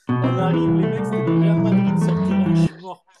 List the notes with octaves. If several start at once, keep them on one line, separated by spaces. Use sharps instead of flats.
B2
C4
E2
E3
C2
A3
C2
A3
E3
E4
B1
G3
E2
A3
F#2
G3
E3